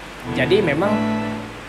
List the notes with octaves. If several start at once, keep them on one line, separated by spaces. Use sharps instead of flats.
E2 B2 B3 E4 A4
A2 A3 D4 B4 E5